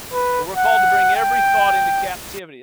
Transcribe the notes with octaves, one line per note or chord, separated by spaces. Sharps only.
B4
F#5
G5